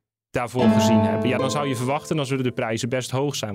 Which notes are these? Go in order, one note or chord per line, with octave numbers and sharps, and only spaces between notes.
G#2 A3 G#4 E5 A5
C5